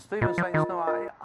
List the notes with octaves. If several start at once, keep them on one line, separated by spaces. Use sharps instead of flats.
A#2 F4 A#4 D#5
F3
D#3 F4 A#4 D#5
F4 A#4 D#5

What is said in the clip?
Stephen's saying, No, I,